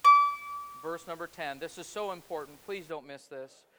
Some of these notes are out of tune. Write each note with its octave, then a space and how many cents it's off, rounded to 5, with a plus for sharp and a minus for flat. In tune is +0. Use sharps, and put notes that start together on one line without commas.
D6 -30